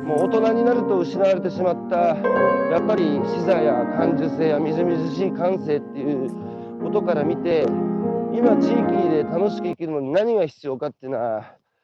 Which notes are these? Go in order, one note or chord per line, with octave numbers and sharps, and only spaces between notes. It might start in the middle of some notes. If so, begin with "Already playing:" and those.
Already playing: C#3 C4
A#3
C4
G3
C4
C#3 A#4
G3
A#2
G3
C5
C3 C#5
F3 G#3
A#2 A#4
F4
G3
D#4
C3 C#4
D#3 G#3
A#3
C#3 C4
G#3
A#2
F3 G#3
A#2
F3 G#3
C3
F3 G#3
A#2 A#3
F3 G#3 C#4
D#4
A#2 F4
G#3